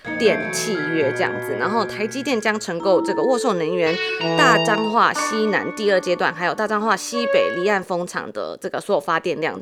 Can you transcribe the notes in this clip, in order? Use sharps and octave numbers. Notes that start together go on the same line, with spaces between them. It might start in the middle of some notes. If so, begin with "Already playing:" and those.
F2 A#3 D#4 G#6 C#7
A3 G6 C7 D7
B2 E3 F#3 A3
F6 G#6 B6
A#2
E4 A#5
A4
F#4
E3 A#5
D4 C#6
C#5